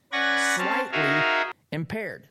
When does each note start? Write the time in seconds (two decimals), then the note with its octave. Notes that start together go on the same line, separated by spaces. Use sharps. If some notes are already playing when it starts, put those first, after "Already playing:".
0.12 C#4 B4 D5 F#5 G#6 A#6
0.59 C4 C#4 F5 A5
0.92 D#4 F#4 G#4 A#4 E5 F5